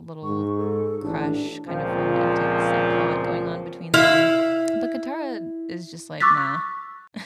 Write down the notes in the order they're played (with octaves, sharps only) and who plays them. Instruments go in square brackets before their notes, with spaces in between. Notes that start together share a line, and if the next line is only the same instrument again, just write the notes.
[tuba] G#2 [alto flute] C#6
[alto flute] A4
[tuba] A1 [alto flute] D4
[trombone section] C#2 A#2 F3 C4
[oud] E4 F5
[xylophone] C#6 D6 E6 F#6 A6 B6